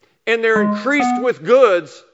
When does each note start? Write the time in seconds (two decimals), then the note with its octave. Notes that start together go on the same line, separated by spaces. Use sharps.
0.56 G#3
1.00 B3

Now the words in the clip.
and they're increased with goods